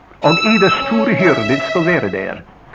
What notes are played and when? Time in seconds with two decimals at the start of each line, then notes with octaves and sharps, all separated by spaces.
0.24 E6
0.79 C#4
1.19 E5